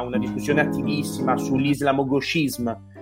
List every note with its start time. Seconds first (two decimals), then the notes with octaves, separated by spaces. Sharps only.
0.14 G#2
0.49 E3 G#3 C#4
0.84 G#2
1.19 E3 G#3 C#4
1.54 C#3